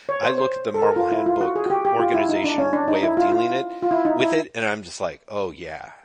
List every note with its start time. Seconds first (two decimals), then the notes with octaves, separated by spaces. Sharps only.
0.09 C#5
0.23 C5
0.38 C5
0.74 A4
0.82 A#4
0.96 F4
1.12 E4
1.26 F4
1.41 F#4
1.56 G#4
1.66 F#4
1.70 G4
1.85 G4
2.00 F4
2.14 E4
2.29 D#4
2.44 D4
2.58 C#4
2.73 D4
2.88 D#4
3.03 E4
3.17 F4
3.32 F4
3.83 F4
3.91 E4
4.05 D#4
4.20 E4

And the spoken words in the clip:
I look at the Marvel Handbook organization way of dealing it with it and I'm just like, oh yeah.